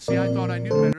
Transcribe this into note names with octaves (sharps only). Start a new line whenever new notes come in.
A#2 F3 C4 A#4 D5
D3 A3 A4 C5